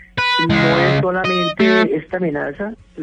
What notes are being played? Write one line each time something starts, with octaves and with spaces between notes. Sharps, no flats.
B4
C#2 G#3
D#5
A3